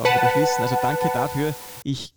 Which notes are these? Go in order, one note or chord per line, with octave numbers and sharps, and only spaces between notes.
B4 F#5 A5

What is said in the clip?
auch wieder schließen. Also danke dafür. Ich